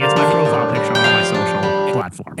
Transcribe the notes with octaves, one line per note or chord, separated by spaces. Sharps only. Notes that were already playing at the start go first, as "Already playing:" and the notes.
Already playing: D3 G3 A#4 C5 D5 F5
D4
A2
G3
G5
F3 F5
D4
G3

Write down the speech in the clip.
It's my profile picture on all my social platforms.